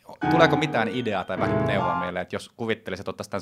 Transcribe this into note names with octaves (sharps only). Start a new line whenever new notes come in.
F2 D3 D#4 F#5 G#5 F#6
A#3
G7
D#2 A2 C3 E3 G#3
F5 G#5 A5 C6 D6 F6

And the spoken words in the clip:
tuleeko mitään ideaa tai vähän niin kuin neuvoa meille, että jos kuvittelisit, että ottaisi tämän